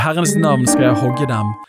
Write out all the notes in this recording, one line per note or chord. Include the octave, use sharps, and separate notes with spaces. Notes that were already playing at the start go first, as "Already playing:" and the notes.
G3 G#3 A#6
A#3 D4 D#4 D5 G5
G#5 C6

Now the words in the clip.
Herrens navn skal jeg hogge dem